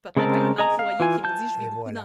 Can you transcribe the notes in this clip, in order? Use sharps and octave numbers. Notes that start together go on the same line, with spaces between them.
C#3 G#3 C4 A#4 A5
G#4 D#5 A#5
F5
E3 F4 G#5
A5 G6